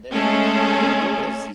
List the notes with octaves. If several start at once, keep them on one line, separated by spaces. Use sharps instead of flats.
G#3 A3 C#4 G#4 A4